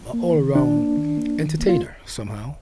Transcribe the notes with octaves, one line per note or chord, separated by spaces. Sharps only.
A#3
D#3
D#3 D4
A#3
D#3
A#3
D#3
A#3
F4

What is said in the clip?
all round entertainer somehow.